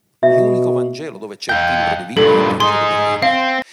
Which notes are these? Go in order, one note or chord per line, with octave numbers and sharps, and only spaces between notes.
B2 E5
F5 G5 G6
G2 A#2 A4
D#4 G#4 C6
C4 F5